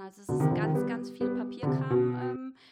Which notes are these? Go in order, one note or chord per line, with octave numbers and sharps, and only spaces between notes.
B2 D3
C3 D#3
D3 F3
D#3 G3
G3 B3
G3 B3
D3
C3
B2